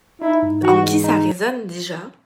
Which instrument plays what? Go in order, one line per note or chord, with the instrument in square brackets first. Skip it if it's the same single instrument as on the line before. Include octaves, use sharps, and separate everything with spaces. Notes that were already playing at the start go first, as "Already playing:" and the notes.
[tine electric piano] D#4 [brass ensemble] E4
[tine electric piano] G#2
[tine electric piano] E3 [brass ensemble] F#4
[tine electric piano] G#3
D#4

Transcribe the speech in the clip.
en qui ça résonne déjà,